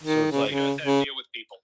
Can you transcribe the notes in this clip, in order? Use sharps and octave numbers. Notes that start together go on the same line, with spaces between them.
D#3
C#3
C#3
C#3